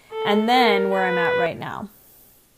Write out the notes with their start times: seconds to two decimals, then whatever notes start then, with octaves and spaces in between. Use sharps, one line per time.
0.11 A4
0.51 A#4
0.93 B4